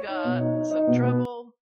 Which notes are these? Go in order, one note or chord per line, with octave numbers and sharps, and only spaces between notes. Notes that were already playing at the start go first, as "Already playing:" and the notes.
Already playing: C#5
D#4
B2
D#4
D#4
D#4
B2
B3